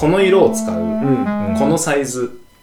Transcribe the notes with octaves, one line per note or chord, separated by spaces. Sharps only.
A3
C4
G#3
A3